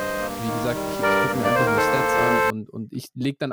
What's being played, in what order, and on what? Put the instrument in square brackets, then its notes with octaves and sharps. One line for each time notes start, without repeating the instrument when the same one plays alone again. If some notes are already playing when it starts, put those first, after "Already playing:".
Already playing: [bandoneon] G2 C5 D#5
A#3
D#3
G3
G2 A#4 D5
A#3
D5
D#3 C5
A#4
A4 C5
A#3
A#2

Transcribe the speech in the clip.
wie gesagt, ich, ich gucke mir einfach nur Stats an und, und ich lege dann